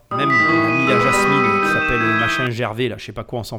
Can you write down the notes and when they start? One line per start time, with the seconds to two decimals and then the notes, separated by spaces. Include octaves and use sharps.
0.11 G3 D#6
0.21 E3
0.30 B6
0.39 D#3
0.49 E3 C#6
0.68 D#7
0.87 G#3 E6
0.99 B3
1.06 D#7
1.12 G3
1.25 C#6
1.44 C#7
1.63 D#3 G6
1.82 E7
2.00 E3 G#6
2.19 G7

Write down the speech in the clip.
même la Mila Jasmine qui s'appelle machin Gervais, là, je sais pas quoi, on s'en